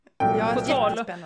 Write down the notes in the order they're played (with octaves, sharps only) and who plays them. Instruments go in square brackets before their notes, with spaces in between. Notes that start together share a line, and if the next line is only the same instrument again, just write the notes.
[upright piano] C2 A#2 F#3 A3 G5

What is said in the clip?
Ja, på tal,